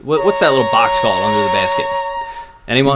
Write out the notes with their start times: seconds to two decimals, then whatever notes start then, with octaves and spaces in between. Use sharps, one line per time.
0.18 C#5 A#5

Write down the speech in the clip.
What, what's that little box called under the basket? Anyone?